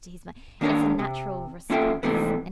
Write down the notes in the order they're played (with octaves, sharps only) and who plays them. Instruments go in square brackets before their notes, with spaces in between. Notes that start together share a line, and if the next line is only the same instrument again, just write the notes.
[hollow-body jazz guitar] D#3 A#3 D4 A#4 C#5 D#5
C3
A#3 C#4 F4 A4 E5 G5
F2 G#2 C3 E3 A3 B3